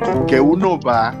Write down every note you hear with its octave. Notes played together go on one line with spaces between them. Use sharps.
A#3
F#3
C3
E3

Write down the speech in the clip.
que uno va...